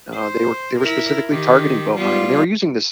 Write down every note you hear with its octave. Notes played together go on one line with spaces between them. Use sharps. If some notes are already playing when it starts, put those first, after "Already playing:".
C5
E4 A#4
D#3 G4
G3 B3 F4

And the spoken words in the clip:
Uh, they were they were specifically targeting bow hunting, and they were using this.